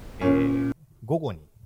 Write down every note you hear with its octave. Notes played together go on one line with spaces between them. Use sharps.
A#2 C#4